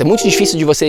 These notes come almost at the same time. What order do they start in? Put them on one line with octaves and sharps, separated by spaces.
F5 A#4 G4 E4 F#4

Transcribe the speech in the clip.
é muito difícil de você